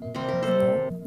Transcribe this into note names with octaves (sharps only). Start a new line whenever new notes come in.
C3 G3 A#3 C5
A#4
A4 C5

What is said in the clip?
あの